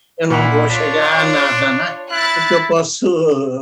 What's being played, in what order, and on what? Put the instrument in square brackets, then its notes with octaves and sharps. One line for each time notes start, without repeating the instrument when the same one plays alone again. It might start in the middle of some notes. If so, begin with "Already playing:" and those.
[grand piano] A#2 F#5 F7 [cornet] E4
[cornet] D4 [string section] F4 C#5 [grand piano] B6
[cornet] E4 [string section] F#6 A6